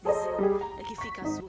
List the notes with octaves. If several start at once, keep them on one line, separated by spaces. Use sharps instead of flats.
G#4 A4 C5 C#5 D#5 A#5
G3 G4 G#4
A#5
C#6 B6
G#1 D#4